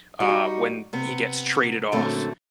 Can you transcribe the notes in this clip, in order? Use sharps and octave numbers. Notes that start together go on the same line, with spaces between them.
G3 D#4 F#4
C3 B3
F#2 A#2 D3 A3 C4